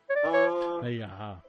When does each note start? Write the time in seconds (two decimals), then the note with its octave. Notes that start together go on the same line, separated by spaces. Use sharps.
0.09 C#5
0.15 D5
0.33 C#5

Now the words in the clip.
Äh, ja.